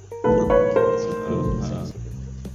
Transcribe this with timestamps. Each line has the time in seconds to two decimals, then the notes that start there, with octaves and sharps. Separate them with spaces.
0.24 B1 A2 E3 A4 B4
0.50 B4 C#5
0.76 A#4 C5
1.28 F1 D#2 D3 F#3 A3